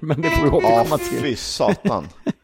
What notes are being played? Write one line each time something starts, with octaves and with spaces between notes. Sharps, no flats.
E4
F#4
F4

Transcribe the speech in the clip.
Men det får vi återkomma ja, till. Ja, fy satan.